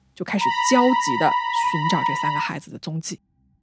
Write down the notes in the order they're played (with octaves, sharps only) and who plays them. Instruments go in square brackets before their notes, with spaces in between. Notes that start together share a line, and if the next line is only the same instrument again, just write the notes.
[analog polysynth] A#5 B5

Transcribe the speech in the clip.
就开始焦急的寻找这三个孩子的踪迹。